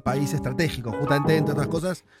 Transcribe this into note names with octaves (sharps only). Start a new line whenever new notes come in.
G3 C#4
C#4 B4
G#5 A5 C#6 D#6
A2 D#3 E3 G3 G#3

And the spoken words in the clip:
país estratégico, justamente, entre otras cosas,